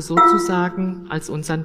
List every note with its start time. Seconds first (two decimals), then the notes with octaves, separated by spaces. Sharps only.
0.17 F4 F#4 F5 E6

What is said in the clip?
sozusagen als unseren